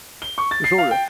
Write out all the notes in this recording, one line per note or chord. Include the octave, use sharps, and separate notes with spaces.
G7
C#6
A6
C7
F5
G5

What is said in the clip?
Förstår du?